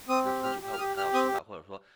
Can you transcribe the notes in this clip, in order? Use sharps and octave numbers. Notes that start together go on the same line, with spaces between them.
C4 D#6
G4
G4 F6
G4
F6
G4 D#6
G4 F6
C4 D#6